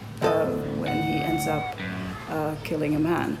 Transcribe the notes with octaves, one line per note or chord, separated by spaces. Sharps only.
D2 A4 D#5
F#5
F#2